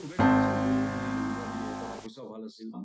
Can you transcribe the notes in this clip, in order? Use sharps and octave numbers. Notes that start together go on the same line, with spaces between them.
G#1 C4 A5